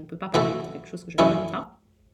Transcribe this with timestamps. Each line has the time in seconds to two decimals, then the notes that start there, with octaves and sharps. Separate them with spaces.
0.34 E3 A3 F#4 A4
1.18 F#2 E3 C#4 E4 A4